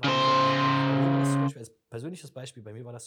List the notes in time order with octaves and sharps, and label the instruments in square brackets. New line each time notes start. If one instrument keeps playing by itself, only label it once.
[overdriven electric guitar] C#3 C5